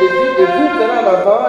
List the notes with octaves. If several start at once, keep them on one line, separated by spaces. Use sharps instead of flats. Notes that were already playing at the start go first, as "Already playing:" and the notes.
Already playing: C5
F4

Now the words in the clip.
Lévites, et vous, vous allez en avant,